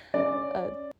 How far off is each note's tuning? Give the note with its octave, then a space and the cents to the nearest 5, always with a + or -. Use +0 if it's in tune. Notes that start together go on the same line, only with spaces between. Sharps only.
C#4 +0 D5 +0